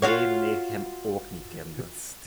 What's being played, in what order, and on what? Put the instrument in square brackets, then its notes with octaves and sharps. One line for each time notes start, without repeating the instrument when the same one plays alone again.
[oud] F4 F#4 C#5